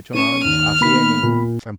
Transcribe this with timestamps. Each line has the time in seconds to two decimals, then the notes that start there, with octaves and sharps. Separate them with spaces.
0.15 C#4 C#6 D#7 E7
0.44 D#2 F6
0.81 D#3 A#3 B3 B5 B6
1.23 A#2